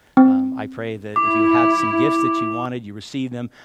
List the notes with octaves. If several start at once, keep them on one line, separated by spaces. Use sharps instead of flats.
C4
E4 D6